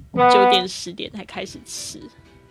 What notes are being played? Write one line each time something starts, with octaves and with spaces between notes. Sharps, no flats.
B3